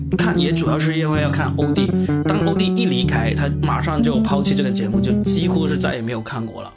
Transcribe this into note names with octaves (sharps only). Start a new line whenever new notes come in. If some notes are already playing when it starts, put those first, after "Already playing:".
Already playing: D#2 C#3
F#3
F3
F3
E3
D#3
F#2 C#3
D3
G3
F3
F#3
D3
D#3
E3
F#3
D#2 D3
A#3
A3
G3
G3
E2 B2 G3
G#3
G3
F#3